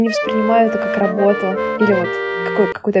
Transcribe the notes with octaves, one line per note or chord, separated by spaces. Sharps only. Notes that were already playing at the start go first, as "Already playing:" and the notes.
D#5
D5
D3 A4 C5
A3
A#4 D5
A3
D3 D#5
C5 D#5
D3 A#4 D5
A#4
A3 A4 C5
A#2 A#4
C5
A#2 G4 A#4
F3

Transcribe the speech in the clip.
не воспринимаю это как работу или вот какой, какую-то